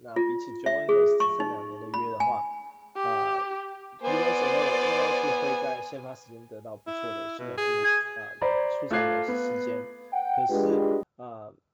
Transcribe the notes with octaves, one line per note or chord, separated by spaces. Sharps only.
F4
E5
G#4
C#6
D#4
B5
G#5
G4
B3 C5 D5 G#5
E4
B2
G#4
G#5
C5 D5 A#5 B5
A3 F4 D6 F#6 G#6 C7
B3
F#5 G5
G#3 D4 F4 G4 B4